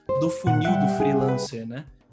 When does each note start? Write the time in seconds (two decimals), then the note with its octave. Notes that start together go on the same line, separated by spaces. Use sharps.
0.09 C5
0.47 A#2 F#5
0.65 G3 E5 F#5 G5
0.98 C#3 G#4
1.29 B4